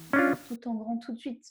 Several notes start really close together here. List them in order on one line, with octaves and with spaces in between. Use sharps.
C#4 D4 F4